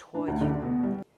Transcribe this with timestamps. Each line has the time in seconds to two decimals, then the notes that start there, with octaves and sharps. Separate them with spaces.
0.15 D4
0.28 D2
0.41 D3
0.62 B2
0.83 G3